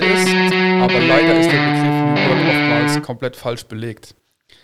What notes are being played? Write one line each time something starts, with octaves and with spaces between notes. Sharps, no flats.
F#3
F#3
F#3
F#3
E3
D3
G3
F#3
E3
D3